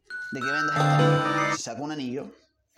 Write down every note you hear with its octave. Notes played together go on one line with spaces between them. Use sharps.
F#6
E6 F#6 G6
D3 C4 D4 F5 D#6
G#3 E4 B4 E6 F#7
D#4 D5
C7 C#7